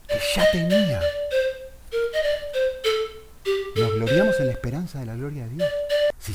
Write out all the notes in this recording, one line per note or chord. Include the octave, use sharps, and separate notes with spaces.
D5
D#5
D5
D5
C5
A#4
D#5
D5
C5
A4
G4
A4
C5
D5
D5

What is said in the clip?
que ya tenía. Nos gloriamos en la esperanza de la gloria de Dios. Sí,